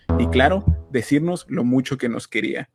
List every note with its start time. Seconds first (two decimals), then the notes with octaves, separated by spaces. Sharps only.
0.09 E2